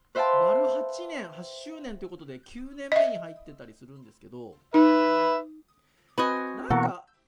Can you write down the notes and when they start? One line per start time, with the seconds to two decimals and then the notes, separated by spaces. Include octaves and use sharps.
0.15 B4 C5 E5 F5 G5 A5
2.92 D#5 E5
4.74 D#4 B4 E5
6.18 C4 F#4 B4 D#5 G#5
6.70 B2 E3 A#3 A4 F#5 A#5 C#6